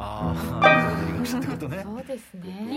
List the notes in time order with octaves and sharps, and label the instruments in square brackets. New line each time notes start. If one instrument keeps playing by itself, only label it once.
[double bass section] E2
[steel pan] D#5 G5 D6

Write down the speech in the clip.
ああいいとこで利確したってことね。そうですね。